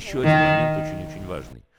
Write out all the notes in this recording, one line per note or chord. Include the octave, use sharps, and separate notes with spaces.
D#3